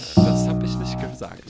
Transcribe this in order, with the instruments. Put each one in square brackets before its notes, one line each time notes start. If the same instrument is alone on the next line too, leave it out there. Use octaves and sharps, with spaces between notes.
[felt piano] B1